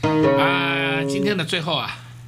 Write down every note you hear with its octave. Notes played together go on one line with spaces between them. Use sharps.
D#3 D#4
C#3 C#4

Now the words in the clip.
啊，今天的最后啊，